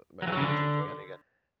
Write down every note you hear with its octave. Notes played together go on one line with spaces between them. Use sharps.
F#3
E3
F#3
C#3
D3